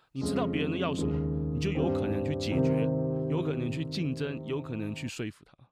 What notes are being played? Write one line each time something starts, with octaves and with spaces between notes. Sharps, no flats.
F2 C#3 G#3
D#2 C#3 G#3
G2 G3 C4
C3 D#3 G3 C4